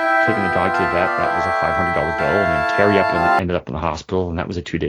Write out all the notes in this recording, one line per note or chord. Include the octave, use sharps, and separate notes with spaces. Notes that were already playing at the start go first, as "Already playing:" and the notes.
Already playing: E4 E5 G5
B3 F4
F5 A5
E5 G5
D5 F5
A3 E4 E5 G5
A3 E4 F5 A5
G3 C4 F4 F5 A5